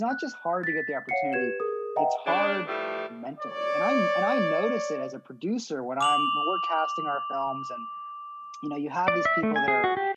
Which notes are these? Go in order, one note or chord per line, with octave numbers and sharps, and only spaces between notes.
F#6
A6 B6
C#5 F5 F#5 C7 C#7
G4 B4 G#6 E7
G#4 A#4 D#6
B4 D#5 E5 F#5 G5 A#5
C#3 D4
A2 E3 F3 G3 A3
C#5 D5
D6 F7 F#7
D5
E5
A3
G#5
G#4
F#4
G4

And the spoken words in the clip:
not just hard to get the opportunity it's hard mentally and i and i notice it as a producer when i'm when we're casting our films and you know you have these people that are